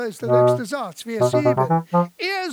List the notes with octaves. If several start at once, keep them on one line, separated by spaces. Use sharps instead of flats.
B2
B2
B2
B2
C3
E3
F3